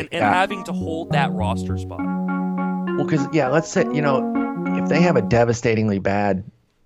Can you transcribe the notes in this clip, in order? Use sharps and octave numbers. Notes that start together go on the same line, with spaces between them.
G#3
A#3 C#4
G#3
A#3
F#3
F#2
G#3
G#3
D#3 F#3
F#2
F#2
F#3 C#4
C#4
C#4
F4
C#4
G#3
A#3 F#4
B3
A#3
C#4
C#4
F3
F#3 C#4
C#4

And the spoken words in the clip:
And, and Yeah. having to hold that roster spot. Well, because yeah, let's say you know if they have a devastatingly bad